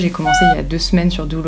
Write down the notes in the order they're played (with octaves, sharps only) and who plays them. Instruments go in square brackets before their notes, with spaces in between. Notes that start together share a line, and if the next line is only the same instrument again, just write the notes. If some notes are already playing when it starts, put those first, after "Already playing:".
[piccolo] F#5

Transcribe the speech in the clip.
J'ai commencé il y a deux semaines sur